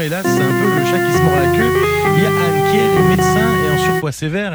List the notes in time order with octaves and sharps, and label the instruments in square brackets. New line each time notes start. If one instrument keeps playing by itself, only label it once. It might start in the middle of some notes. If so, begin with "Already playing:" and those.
[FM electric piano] B2 G3 C4 [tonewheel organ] F4
[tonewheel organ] F#4
F4
F#4
F4
[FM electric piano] F2 C#3 E3 [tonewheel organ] F#4
[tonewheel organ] F4
F#4
G4
G#4
[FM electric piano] G#2 D#3 G3 [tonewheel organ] G4
[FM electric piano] E2 C3 D#3 F#3 [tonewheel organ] F#4
[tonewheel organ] F#4
[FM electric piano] E3